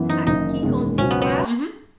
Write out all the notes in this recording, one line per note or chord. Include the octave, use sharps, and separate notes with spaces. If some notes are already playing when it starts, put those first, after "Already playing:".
Already playing: F#2 E3 B3
D#4
F#1 F#2 D#3 D#4
E1 E2 D#3 G#3 C#4
C#2 B2 F#3 C#4
B3
B3